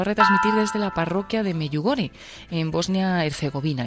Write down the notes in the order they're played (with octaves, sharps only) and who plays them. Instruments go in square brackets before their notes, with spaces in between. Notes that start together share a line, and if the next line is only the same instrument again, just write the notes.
[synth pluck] A5 B5 E6 F6 G6 A6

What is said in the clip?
a retransmitir desde la parroquia de Meyugore, en Bosnia-Herzegovina.